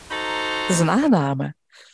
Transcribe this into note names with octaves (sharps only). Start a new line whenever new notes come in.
D#4 F#4 A4 C5 A#5